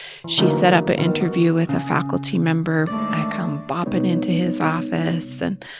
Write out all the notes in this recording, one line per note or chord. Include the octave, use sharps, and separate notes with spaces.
E3
D3 E3 F#3 A3 A#3 D#4
D#3 B3
F#4
C#3
D#2 G#3 A3 D4 D5
C3 G3 B3 D#4 C#5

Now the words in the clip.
She set up an interview with a faculty member. I come bopping into his office and